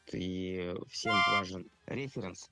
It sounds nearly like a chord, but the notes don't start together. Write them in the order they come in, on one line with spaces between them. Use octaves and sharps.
F5 C6 D6